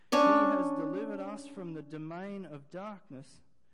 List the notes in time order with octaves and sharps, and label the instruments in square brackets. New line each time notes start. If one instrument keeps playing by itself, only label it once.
[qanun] C#4 D4 C#5